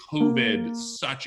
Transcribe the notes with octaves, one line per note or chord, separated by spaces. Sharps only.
A#3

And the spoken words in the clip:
COVID such